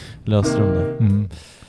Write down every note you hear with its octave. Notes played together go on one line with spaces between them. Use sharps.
C3 D#3 A#3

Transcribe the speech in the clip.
löste de det. Mm.